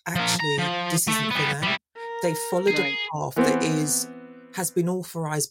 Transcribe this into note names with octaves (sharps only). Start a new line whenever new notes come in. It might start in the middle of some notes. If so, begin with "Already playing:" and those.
F3 A#4
A#5
F3
A3
G3 B3
G3 E4
A#4
G#4 C7
E3 B3 C4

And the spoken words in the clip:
actually this isn't for them. They followed Right. a path that is has been authorized